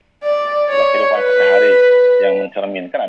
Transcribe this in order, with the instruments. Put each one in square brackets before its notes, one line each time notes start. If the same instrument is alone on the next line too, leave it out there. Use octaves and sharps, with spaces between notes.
[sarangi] D5
C#5
B4